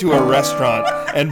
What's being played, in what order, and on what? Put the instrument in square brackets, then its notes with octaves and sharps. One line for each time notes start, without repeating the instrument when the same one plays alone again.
[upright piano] D#3 B3 C#4 [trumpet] D5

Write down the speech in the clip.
to a restaurant and